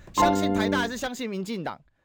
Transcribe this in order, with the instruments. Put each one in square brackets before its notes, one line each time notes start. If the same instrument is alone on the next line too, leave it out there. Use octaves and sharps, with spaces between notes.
[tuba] G2 [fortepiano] F5 A5 C6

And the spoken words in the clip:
相信台大还是相信民进党？